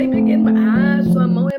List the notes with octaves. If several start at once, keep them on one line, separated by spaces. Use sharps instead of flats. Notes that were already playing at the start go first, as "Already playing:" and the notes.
Already playing: C4
A3
A3
F#3
F3